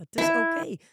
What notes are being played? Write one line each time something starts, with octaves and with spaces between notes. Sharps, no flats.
E4